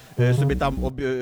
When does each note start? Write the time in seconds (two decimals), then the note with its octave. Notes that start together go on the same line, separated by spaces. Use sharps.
0.18 B2
0.37 C#3
0.50 B1
0.62 F#1
0.76 B1